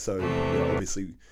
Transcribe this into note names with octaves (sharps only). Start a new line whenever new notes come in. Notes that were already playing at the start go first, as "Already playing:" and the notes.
E2 C3 E3 A3